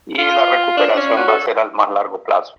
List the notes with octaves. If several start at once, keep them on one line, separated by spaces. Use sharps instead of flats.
F4
D4
D4
C#4
F#4
A4